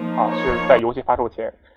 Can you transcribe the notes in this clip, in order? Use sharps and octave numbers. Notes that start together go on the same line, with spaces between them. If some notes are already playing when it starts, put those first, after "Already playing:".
Already playing: F3 A#3 D#4
C#5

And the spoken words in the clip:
啊是在游戏发售前